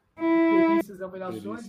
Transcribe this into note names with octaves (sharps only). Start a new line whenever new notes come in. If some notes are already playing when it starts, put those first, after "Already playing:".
E4